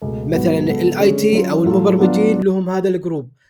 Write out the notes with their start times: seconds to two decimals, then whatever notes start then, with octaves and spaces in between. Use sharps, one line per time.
0.02 C#2 B2 A3
0.34 G#2 F#3 B3 F#4 B4
0.67 C#3 G#3 B3 F#4 A4
1.00 D3 G#3 C#4 G#4 C#5
1.33 F#3 C#4 F4
1.65 A2 F#3 A3 F4 A4
1.98 F#3 B3 D4 F4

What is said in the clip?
مثلا ال IT أو المبرمجين لهم هذا ال group